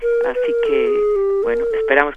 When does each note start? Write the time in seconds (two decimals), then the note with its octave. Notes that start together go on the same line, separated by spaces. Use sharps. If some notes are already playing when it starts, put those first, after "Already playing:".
0.03 A#4
0.24 B4
0.35 B4
0.45 A#4
0.66 A4
0.87 G#4
1.16 G4
1.43 A#4
1.71 A4